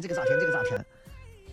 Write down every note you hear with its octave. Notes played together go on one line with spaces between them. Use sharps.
C5
B4